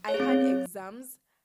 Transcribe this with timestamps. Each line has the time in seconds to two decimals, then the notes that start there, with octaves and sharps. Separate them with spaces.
0.09 C#5
0.14 G#4
0.20 C4
0.25 C#5